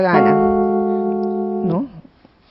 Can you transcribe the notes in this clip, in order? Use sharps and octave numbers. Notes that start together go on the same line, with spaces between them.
G#3 F#4 A4 F5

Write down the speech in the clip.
gana, ¿no?